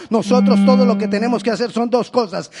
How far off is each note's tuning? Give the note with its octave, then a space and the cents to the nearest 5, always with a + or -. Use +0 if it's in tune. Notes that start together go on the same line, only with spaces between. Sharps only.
G3 +20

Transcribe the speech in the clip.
Nosotros todo lo que tenemos que hacer son dos cosas.